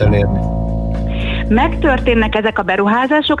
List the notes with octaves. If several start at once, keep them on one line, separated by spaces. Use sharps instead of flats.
A1 A#2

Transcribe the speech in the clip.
elérni. Megtörténnek ezek a beruházások,